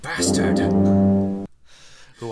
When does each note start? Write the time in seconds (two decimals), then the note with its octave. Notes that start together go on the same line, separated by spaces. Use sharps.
0.18 F2
0.26 G2
0.33 F2
0.42 G2
0.50 F2
0.62 G2